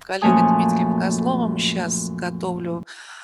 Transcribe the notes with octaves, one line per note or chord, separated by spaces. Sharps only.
F#2 A#2 F3 A3 G#5 D#6